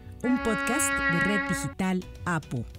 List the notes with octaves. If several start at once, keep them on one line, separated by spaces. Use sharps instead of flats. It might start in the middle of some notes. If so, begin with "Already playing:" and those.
C#4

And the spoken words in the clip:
un podcast de Red Digital APO.